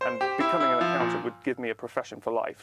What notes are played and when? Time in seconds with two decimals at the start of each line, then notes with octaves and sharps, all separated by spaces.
0.01 C5
0.21 G4
0.40 E4
0.60 E4
0.81 F3
1.00 A#2